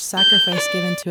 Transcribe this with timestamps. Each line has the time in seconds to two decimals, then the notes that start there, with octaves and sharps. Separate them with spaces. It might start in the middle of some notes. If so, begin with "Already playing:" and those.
0.17 G6
0.55 D5